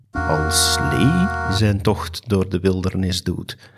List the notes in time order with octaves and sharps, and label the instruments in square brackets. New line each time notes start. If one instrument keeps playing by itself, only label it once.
[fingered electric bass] E2 C#4 D4 [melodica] A#3 F#4 A#4